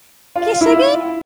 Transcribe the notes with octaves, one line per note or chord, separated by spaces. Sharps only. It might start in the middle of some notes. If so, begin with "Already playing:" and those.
F4
E4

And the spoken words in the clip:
que llegué